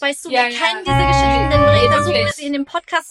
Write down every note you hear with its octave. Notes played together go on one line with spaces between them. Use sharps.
B1 C3 C#4
G#1 G2 D5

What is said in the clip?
Weißt du, ja, wir kennen diese Geschichten, dann nee, versuchen wir sie in den Podcast